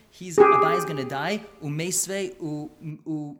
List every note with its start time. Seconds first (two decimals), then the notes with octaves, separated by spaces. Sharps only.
0.38 G4 G#4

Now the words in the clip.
he's Abai is going to die. Umesve u